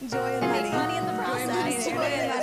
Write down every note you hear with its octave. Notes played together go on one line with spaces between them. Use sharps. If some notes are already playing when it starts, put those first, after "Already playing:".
A#2 F#4 A#4
F#3 F4 G#4
A#2 D#4 F#4
F#3
A#2
F#3
A#2 C#4 F4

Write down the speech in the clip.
Joy and, And money. make money in the Joy process. and money. Joy Joy and and money.